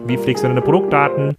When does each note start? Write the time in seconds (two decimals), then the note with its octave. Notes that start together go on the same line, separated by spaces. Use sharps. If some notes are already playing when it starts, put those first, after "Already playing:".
Already playing: A#2
0.08 G3 A#3 A#4
0.35 A#2 G#4
0.61 G3 A#3 G4
0.88 A#2 G4
1.05 C5
1.14 G#3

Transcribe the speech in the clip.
Wie pflegst du deine Produktdaten?